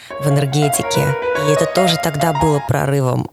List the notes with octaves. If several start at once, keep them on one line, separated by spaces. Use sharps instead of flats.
C#5
F5
F#5
F5
C#5
A#4
B4
A#4
B4
C#5
D#5
F5
F5
A#5
G#5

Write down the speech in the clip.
в энергетике. И это тоже тогда было прорывом.